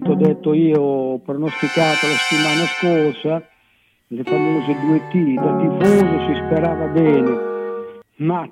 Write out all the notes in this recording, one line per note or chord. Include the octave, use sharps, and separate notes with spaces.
F#3 C4
A4 C5 F#5 G5
D3 G3 F#4 A4
D3 F#3 A3 C#4
E2 G#3 F#4
A#3 A#4
D6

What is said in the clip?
ti ho detto io, ho pronosticato la settimana scorsa, le famose due T, da tifoso si sperava bene, ma